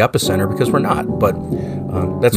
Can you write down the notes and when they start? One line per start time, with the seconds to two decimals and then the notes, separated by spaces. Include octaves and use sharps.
0.22 D3 G3 C#4 F#4
0.66 A2 F#3 B3 F#4 A4
1.08 E1 E2 D3 G3
1.51 G1 F#2 C#3 G3
1.93 F#2 D3 G3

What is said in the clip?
epicenter because we're not. But uh, that's